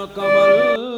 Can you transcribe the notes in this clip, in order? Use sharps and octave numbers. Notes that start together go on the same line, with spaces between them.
D5